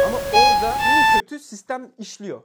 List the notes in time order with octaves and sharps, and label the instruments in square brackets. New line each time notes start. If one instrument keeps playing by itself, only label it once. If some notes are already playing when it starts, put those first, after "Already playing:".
Already playing: [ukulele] C#5
[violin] G#5
A5